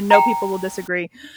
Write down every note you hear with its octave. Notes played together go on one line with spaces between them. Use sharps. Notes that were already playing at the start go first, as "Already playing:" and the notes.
G5 A#5